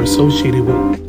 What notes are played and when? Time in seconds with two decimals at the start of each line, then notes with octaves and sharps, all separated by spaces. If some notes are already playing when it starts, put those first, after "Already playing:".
Already playing: D3 G3 C4 D#4 F4
0.67 D3 G3 C4 F4